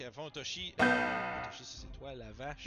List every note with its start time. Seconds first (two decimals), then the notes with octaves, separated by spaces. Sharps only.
0.79 B1 B3 G6